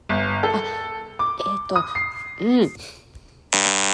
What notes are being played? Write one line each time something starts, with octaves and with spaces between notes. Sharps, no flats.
G1
A4
D6
D#6
C7